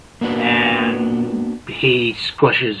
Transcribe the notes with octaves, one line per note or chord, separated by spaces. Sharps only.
A#3 B3 D4 F#4 B4